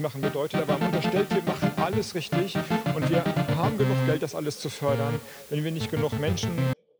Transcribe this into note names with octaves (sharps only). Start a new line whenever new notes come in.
D#3 G3
D#3 G3
D#3 G3
F3 A3
D#3 G3
F3 A3
D#3 G3
F3 A3
D#3 G3
D3 F3
D#3 G3
A2
D3 F3
D#3 G3
F3 A3
D3 F3
C3 D#3
D3 F3
D#3 G3
D3 F3
A#2 D3
A#2 D3
C3
A#2
A2
A#2
A2
G2
A2
C3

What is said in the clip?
machen bedeutet. Aber man unterstellt, wir machen alles richtig und wir haben genug Geld, das alles zu fördern. Wenn wir nicht genug Menschen